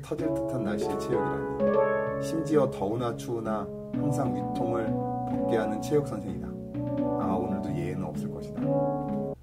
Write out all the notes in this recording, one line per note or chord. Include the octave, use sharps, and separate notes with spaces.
C#3 C#4 E4
G#3
F#4 A4
C#3 G#4 B4
G#3 C#5
D5
A4 C#5
C#3
G#3
C#3
G#3
B2 B3 D4
B3
F#3 A3
C#4
B2 B3
B3
F#3 A3 C#4
B2
F#3 A3
B2 D4
C#4
B3 D4
F#3 A3
D3
G#3
B3
D3 C#4
G#3